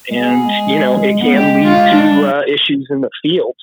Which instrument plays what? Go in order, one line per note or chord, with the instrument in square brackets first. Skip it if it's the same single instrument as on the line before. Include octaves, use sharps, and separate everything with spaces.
[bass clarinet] G#3
[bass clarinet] B3 [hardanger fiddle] G#4
[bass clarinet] G#3
B3
[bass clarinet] G#3 [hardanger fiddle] G4
[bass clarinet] G#3 [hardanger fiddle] F4
[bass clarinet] G#3 [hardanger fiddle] D4
[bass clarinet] G3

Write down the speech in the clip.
And you know it can lead to uh, issues in the field.